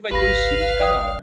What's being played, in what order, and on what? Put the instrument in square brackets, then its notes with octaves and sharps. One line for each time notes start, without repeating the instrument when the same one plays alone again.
[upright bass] G#1 C#2 [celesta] G4 B5 A#6 [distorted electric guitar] B4 [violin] F5
[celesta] D5 G5 D#6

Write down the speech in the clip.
vai ter o estilo de cada é, um,